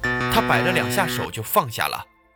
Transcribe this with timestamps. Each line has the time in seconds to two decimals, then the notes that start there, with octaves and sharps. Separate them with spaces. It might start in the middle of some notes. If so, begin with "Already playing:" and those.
0.04 B2 A6
0.20 B2
0.37 B2
0.53 B2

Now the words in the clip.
他摆了两下手就放下了。